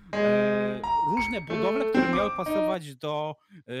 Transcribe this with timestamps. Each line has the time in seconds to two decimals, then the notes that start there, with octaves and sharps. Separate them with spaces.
0.13 G#3
0.84 A#5
1.17 C#7
1.50 A3
1.95 C4
2.13 D6
2.46 D#4